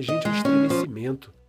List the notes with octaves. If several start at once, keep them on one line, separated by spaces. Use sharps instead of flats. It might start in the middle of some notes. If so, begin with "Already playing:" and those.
D#5
G#3
C#4
F3